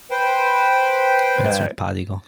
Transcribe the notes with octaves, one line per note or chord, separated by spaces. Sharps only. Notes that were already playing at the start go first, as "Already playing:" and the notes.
B4 C5 G5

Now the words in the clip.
Penso eh, empatico.